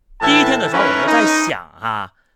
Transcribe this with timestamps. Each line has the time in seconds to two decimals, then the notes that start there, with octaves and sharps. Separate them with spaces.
0.21 A2 E3 E5 A5
0.72 C#4 D#4 E4 A#4 B4 C#5
1.06 D#4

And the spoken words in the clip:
第一天的时候，我就在想啊，